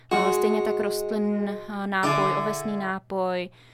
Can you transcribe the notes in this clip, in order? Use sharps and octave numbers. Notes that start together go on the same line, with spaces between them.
G#3 F#4
D3 E4 G#4 D5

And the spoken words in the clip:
stejně tak rostlin nápoj, ovesný nápoj,